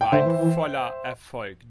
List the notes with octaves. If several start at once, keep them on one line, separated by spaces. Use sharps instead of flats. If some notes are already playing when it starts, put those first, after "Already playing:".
G5
D3 C5 E5
E3
E3